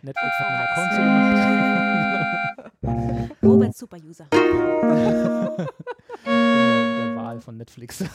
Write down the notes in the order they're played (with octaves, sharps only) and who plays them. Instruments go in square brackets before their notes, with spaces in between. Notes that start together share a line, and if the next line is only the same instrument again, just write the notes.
[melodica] F5 G5
[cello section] G#3 C4
[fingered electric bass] C2 A#2
[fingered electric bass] G#2 B2 [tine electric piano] A3 G4
[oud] D#4 F4 F#4 [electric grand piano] A#4
[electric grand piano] A#3
[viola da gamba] A#3 C#5